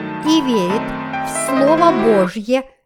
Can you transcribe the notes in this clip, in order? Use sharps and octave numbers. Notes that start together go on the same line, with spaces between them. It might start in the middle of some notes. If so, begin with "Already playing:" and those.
Already playing: G2 D#3 F#3 A3 D#4 A5
B5
B5
F#2 D#3 A3 C4 D#4 A5
G5
E5
C5
F#2 D#3 A3 D#5
C5
E4
F#4
G4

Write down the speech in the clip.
и верит в Слово Божье